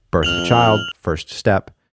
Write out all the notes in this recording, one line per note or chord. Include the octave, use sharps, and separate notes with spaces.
F2 F6 F7 F#7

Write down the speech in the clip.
Birth of a child, first step,